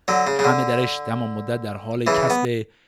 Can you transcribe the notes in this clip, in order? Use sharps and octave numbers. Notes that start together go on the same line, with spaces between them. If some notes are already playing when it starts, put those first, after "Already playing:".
D3 F#3
C#3
C#3
D3
C#3 E3
B3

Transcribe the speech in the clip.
همه درش تمام مدت در حال کسب